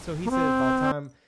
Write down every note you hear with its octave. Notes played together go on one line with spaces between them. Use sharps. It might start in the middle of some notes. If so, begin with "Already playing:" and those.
A#3
C4